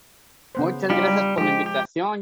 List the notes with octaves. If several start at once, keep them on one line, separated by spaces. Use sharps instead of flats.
C#3 B3 C5
G3 D4 D#4 F4 G4
F3 G#3 G4
G4